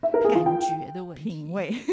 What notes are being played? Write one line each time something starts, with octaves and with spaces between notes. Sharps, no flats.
E5
A#4
G#4
F4
G5